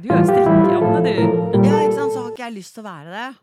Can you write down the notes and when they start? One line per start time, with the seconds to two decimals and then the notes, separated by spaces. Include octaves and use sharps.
0.10 A2 E3 G3 F4
0.29 G4
0.46 A2 E3 G3 E4
0.64 F4
0.82 A2 F3 A4
1.18 A2 F3 A#4
1.54 A#2 G3
1.71 A4